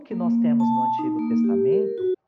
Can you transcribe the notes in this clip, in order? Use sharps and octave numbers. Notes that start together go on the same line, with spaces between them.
A#3
A5
D#4
A#3
G4
A#4
F#4